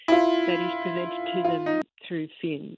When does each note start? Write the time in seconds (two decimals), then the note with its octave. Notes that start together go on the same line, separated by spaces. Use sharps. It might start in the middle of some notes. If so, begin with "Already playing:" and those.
0.08 E4
0.12 F4
1.44 F4
1.66 D#4